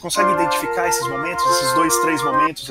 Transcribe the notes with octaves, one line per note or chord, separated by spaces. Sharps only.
D4 F4 C5 C6
A5
F4 A#4 A5
A5
F4 A#4 C6
D6
C6
C6
F4 A4 C5
F4 A#4 D6
C6
C6
D6
D#4 G4 C5 C6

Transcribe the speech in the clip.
consegue identificar esses momentos, esses dois, três momentos